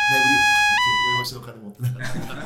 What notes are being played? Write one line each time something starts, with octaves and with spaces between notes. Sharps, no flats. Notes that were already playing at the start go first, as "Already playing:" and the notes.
Already playing: G#5
B5